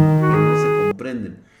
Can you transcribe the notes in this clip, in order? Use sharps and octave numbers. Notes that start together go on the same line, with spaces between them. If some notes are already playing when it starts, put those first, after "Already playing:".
Already playing: D#3
F#4
G#4